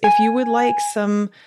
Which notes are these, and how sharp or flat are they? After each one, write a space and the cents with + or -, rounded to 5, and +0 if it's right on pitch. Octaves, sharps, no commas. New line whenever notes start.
G#5 -5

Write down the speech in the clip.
If you would like some